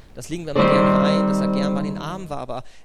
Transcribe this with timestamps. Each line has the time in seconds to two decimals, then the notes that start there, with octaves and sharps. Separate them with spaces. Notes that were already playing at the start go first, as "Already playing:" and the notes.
0.55 D#3 G3 C4 D#4 C5 D5